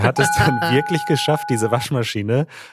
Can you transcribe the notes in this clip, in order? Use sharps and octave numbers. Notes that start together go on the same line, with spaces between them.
G#5 F#6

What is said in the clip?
hat es dann wirklich geschafft, diese Waschmaschine